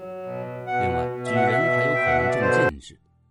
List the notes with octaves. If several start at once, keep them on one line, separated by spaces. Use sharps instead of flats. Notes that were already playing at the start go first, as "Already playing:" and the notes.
Already playing: F#3
B2
B2 F#5
B2
E5
F#5
E5
B2
B2 G5
F#5
E5
D5
D3 C5